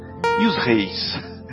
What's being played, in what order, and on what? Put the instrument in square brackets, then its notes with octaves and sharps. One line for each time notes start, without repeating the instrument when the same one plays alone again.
[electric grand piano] A#4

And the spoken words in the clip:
E os reis?